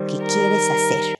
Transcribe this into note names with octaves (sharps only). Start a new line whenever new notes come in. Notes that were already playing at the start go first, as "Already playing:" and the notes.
Already playing: D#3 G3 C4 C5
A#4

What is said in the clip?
que quieres hacer.